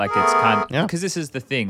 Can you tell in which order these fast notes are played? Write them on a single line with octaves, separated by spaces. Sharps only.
G#4 A#4 B3 A3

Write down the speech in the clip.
Like it's kind Yeah. because this is the thing.